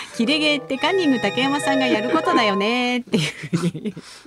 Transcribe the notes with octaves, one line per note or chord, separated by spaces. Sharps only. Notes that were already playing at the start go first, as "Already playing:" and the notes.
D#3 E3 D5
C3 E3 G#5 D#6 A#6
D#5 A6
C5 C6